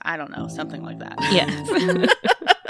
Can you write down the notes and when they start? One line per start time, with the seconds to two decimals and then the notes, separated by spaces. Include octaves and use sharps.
0.37 A1
1.18 F#2 D3 A#5
1.79 F3 F#4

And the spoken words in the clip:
I don't know, something like that. Yes.